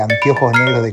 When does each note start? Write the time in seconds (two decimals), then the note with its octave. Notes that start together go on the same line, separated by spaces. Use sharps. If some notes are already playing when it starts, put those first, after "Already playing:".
0.10 D5 A6 C#7
0.22 B5 D7
0.37 A6
0.53 A#5 F6 G#6 C7 C#7
0.67 C#5